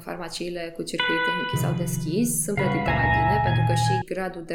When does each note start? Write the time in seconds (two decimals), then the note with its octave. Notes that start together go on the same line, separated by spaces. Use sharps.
1.00 B4
1.53 C3 D#3 F3
2.57 C#3 G3 F#4 B4 F5
2.86 F1 C#2 A#2 E5 G#5 A#5
3.47 A#2 D#3 E3 G#5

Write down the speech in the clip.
farmaciile cu circuit închis sau deschis, sunt plătite mai bine pentru că și gradul de